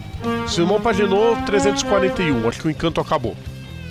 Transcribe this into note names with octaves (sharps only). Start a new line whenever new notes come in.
A#3
G#3
A#3
C4
C#4
C4
A#3